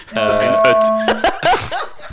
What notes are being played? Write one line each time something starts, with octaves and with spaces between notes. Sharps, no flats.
A3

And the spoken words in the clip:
Ça serait Euh, une hutte.